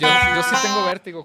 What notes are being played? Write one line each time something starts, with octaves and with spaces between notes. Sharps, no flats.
B3
C4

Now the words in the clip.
Yo, ¿no? Yo sí que, tengo vértigo.